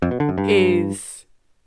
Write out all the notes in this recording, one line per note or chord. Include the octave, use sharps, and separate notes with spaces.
F2
B2
D3
F#2
G2